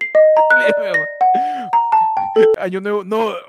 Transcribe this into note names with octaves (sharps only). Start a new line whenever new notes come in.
C7
D#5
A#5
F#6
D5
A#6
F#5
A#5
A5
G5
A4